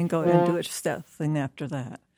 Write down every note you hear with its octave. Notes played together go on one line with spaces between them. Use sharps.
F3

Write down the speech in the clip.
And go and do its stuff thing after that.